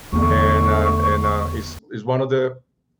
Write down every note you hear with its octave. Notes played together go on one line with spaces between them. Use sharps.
E2 D3 A3 B3 C#6